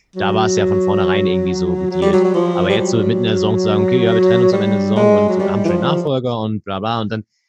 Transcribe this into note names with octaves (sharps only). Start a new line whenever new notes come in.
F#3
F#3
G3
F#3
F#3
F3
G3
F#3
G3
G#3
F#3
G3
E3
F3